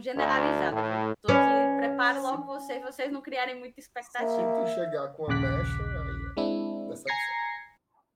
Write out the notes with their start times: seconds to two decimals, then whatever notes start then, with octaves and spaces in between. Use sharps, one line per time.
0.17 D2
0.71 A2
1.28 C#4 B4 D5
4.20 A#3 E5
5.28 A#1 D#2 C#3 D6 F#6 B6
6.37 G#3 C4 D4 E4
7.07 G#5 A#5 G#6 A#6 C7 C#7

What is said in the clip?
generalizada, viu? Tô aqui, preparo logo vocês, vocês não criarem muita expectativa. Se tu chegar com a mecha, aí é decepção.